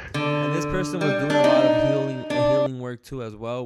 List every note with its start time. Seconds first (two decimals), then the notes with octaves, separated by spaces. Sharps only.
0.14 D3
1.01 G3
1.30 D4
1.44 D#4
2.30 D4